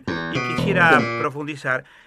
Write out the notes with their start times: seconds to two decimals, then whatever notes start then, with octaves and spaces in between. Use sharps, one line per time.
0.07 E2
0.35 B2
0.58 E1
0.98 A#2